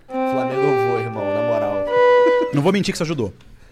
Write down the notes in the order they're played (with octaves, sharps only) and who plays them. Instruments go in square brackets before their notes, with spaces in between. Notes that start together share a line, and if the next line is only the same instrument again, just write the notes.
[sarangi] C4
G4
D4
B4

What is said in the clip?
Flamengo eu vou, irmão, na moral. Não vou mentir que isso ajudou.